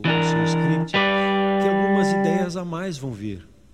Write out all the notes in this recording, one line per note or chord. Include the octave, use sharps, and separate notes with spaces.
E3 D4 A#4
G3 B4 D5